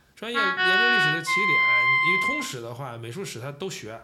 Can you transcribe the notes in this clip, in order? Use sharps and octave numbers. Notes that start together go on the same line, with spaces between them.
C#4
F#4
C6